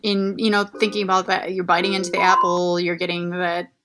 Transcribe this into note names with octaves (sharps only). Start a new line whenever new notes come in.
D4 A4 C5
F4 C5
B5
C6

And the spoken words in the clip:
In, you know, thinking about that, you're biting into the apple, you're getting the,